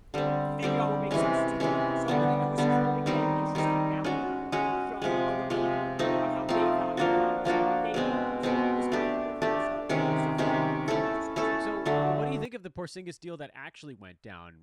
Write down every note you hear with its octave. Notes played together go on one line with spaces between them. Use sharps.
D3 G3 C4
D3 G3 C4
C3 E3 G#3 C#4
C3 E3 G#3 C#4
D3 G3 B3
D3 G3 B3
D#3 G3 C4 D#4
D#3 G3 C4 D#4
G#3 C#4 F#4
G#3 C#4 F#4
C3 F3 G#3
C3 F3 G#3
F3 A3 C4 D#4
F3 A3 C4 D#4
F3 A#3 D4 F#4
F3 A#3 D4 F#4
B2 G#3 C4
B2 G#3 C4
A3 D4 G4
A3 D4 G4
C3 D#3 G#3 C#4
C3 D#3 G#3 C#4
A3 C#4 E4 A4
A3 C#4 E4 A4
D3 F#3 A3